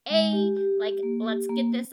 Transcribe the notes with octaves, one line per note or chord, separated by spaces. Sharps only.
G#3
G4
G4
G4
A#3
G4
A#3